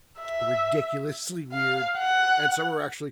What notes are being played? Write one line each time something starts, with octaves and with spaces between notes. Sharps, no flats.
E5
F5
F#5